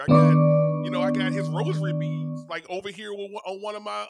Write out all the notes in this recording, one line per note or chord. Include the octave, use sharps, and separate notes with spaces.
D#3 B3 D4 D5 C#6